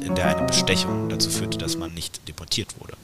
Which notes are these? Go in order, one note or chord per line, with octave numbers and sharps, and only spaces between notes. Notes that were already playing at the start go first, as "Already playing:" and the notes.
Already playing: C#3
F#3 C#5
F#3 D#5
C3 D#5
F#3
F#3
A2
E3
E3
A2
E3
E3